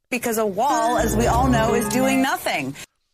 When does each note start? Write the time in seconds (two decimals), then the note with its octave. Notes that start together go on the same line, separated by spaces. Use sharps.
0.70 D#4
0.85 A6
0.98 A1
1.11 B2
1.24 C#2
1.40 C#3
1.54 G#3
1.68 G#4
1.85 A5
2.03 F5